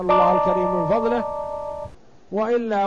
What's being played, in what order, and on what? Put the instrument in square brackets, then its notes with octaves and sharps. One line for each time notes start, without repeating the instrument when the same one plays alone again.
[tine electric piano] D5 D#5 A5 A#5 D6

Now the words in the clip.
الله الكريم من فضله. وإلا